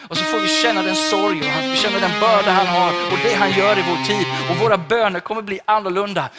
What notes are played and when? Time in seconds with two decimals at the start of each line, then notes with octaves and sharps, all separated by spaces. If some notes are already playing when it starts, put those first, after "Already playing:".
0.17 D#4
1.42 C4
1.78 G#3
1.85 A#3
2.05 G#3
2.26 F#3
2.40 G#3
2.47 F#3
2.68 F3
3.10 C#3
3.51 C3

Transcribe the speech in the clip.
Och så får vi känna den sorg och han känna den börda han har och det han gör i vår tid. Och våra böner kommer bli annorlunda.